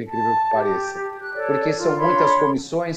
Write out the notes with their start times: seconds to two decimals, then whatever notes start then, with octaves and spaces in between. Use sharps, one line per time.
0.08 A5
0.56 G4
1.21 F#6
1.35 A4 C#5 D5
1.75 F4 A#4
1.98 D4 C#5 B5 C6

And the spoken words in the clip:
incrível que pareça, porque são muitas comissões,